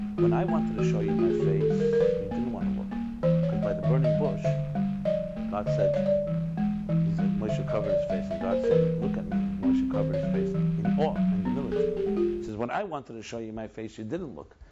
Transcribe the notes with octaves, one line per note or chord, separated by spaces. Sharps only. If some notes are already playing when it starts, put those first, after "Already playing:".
Already playing: G#3
E3 F4
A3
E3 F#4
G4
A3
F4
G#4
D#3 G4
A4
G3
A#4
A#4
F3 B4
A#3
G3
A#3
E3 C5
C#5
G#3
D#5
D#3 E5
D#5
G3
E5
D3 E5
G3
F3 D#5
A3
D3 D#5
D5
G3 C#5
D5
E3
G#3
E3
G3
D3 E5
D#5
F3 C#5
D5
G3 E5
E5
A#3
C5
A#4
E3 B4
G#3
G3
C4
D#3 C5
C#5
F#3
G4
E3
G3
F#3
B3
G#4
F3 A4
G4
G#3
F4